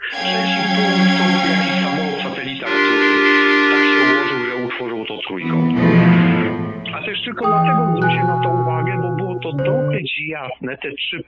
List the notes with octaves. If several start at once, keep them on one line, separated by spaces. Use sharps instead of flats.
F#3 C#4 F5 G5 G#6
D4 F4 G4 A#4
E3 B3
B2 E3 F3 G#3 A3 B3
A2
E3 G#4 G5 D#6
B2 G#5 F#6
D3 C5